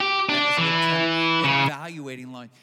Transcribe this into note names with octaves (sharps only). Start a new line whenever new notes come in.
G4
D4
E3
C#3